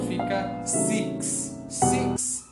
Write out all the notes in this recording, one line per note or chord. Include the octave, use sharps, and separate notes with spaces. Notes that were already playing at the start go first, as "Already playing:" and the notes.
Already playing: A#2 F3 G#3 B3 D4
F5
C3 D#3 F#3 A3 C#4 E5
E2 B2 G3 F#5